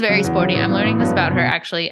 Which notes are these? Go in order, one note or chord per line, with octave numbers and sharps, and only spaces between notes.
C#3 F#3
E2
C#3 F#3
A1
G2 F#3 B3
A1
G2 F#3 B3
F#1
B2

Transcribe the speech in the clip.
very sporty. I'm learning this about her actually